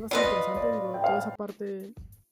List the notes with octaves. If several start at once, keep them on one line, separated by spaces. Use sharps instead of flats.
F4 B4 D5 D#5
D5
G5
F5